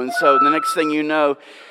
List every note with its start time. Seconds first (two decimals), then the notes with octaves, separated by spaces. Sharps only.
0.08 F5
0.15 F#6
0.23 E6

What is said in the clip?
And so, the next thing you know,